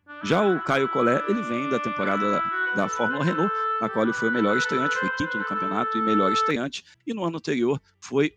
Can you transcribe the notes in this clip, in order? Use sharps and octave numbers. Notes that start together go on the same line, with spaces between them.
D4
E4
F#4
E4
F#4
E4
F#4
E4
D4
F#4
E4
F#4
B4
A4
B4
C5
A4
G4
B4
B4
A4
B4
A4
B4
C5
C5
B4
A4
A4
A4